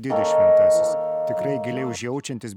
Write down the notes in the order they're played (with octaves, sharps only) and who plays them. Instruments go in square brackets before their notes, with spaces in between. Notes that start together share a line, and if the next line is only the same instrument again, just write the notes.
[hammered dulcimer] D#3 A#3 A4 C#5